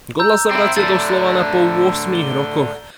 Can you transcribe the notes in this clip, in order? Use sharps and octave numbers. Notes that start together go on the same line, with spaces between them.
A#5 E6 G6
C4 E4
A2 D3 A6
G7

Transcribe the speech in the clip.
Godla sa vracia do Slovana po 8 rokoch.